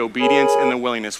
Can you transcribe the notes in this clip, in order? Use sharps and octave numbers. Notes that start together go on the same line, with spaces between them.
G#4 A#4 C#5 G#5 B5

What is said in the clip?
obedience and the willingness.